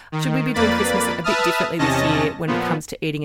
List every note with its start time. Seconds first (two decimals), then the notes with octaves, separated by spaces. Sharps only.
0.12 D#3
0.54 F2 A#3 B4 D5 B5 A6
1.24 B4 E5 A5 D#6 F6
1.79 E2 C3 C#4 D#5 A5 A#6
2.47 A#2 F3 B3